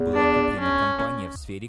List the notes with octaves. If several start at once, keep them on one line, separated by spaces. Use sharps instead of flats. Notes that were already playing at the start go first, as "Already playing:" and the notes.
Already playing: E2
D4
C#4